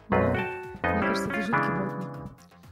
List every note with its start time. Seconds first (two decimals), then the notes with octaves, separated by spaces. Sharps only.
0.12 B1 F#2 F#3 C4 F4 B4
0.35 F#4 G5 A5
0.84 F2 B3 D#4 D#5
1.02 G3 C#4 E4 G4 C5 D5
1.30 C#4 F4
1.53 C#3 E3 G#3 B3 D4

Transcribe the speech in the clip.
Много? Мне кажется, ты жуткий модник.